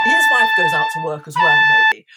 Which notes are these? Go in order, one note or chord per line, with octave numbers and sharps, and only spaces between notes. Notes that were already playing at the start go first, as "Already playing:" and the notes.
Already playing: A5
B5
A5